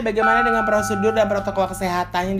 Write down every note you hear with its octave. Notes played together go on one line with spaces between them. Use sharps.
G5 E6 F#6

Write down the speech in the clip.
Bagaimana dengan prosedur dan protokol kesehatan yang